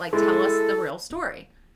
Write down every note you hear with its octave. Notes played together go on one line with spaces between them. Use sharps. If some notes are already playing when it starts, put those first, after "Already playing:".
G#3 E4 A4